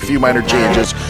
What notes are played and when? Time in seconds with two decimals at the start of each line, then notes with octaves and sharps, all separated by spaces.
0.24 D#3 A3
0.48 A#2 E3 C#5
0.70 F#3 G4